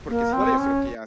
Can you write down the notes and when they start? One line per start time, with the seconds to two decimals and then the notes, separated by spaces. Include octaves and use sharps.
0.08 A#3
0.33 C4
0.58 C#4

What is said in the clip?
porque si no, yo creo que ya